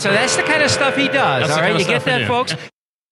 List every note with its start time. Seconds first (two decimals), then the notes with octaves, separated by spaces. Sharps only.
0.08 A4 C5